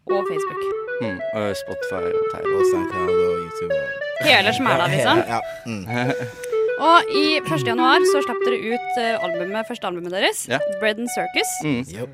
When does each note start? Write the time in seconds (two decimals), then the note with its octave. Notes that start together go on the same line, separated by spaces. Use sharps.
0.09 F#4
0.25 G4
0.36 G4
0.46 F#4
0.57 G4
0.72 A4
0.87 B4
1.04 C#5
1.19 E5
1.50 C#5
1.66 C#5
1.81 B4
1.97 A4
2.13 A4
2.45 G4
2.60 F#4
2.76 E4
2.91 F#4
3.08 A4
3.70 C#5
4.01 D5
4.16 E5
4.32 F#5
4.64 E5
5.27 F#5
5.43 E5
5.89 F#5
6.05 B4
6.52 A4
6.68 B4
6.84 A4
7.14 G4
7.31 F#4
7.78 E4
7.93 F#4
8.08 G4
8.41 G4
8.71 F#5
9.03 E5
9.19 E5
9.34 D5
9.50 E5
10.60 D5
11.07 F#5